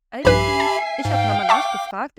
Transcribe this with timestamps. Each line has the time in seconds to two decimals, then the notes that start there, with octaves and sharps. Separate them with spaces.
0.25 A#1 G2 G4 B4 E5 G#5 B5 C7
0.60 A5
1.05 G#2 F5 G5
1.49 E5 A5 C#6 D6